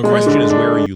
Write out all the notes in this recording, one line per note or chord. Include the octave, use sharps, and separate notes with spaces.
G#3
D3
D4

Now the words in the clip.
really? question is, where are you